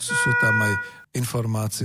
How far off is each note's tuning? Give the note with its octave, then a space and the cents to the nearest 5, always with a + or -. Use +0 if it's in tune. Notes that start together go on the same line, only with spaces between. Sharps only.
B4 -35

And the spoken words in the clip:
sú, sú tam aj informácie